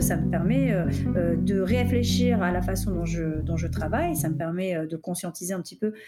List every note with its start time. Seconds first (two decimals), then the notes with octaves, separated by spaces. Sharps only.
0.01 C#2 C#3 F#3 B3
0.11 G#3 C#4
0.21 F#3 B3
0.32 F#3
0.42 E3 G#3
0.84 F#1 F#2 C#3 G#3 C#4
0.94 C#4
1.05 F#3 B3
1.15 G#3 C#4
1.26 F#3 B3
1.68 F#1 F#2 C#3
2.09 F#3 B3
2.51 G#1 G#2
2.93 E3 G#3
3.35 E1 E2 C#3
3.77 E3 G#3
4.18 C#3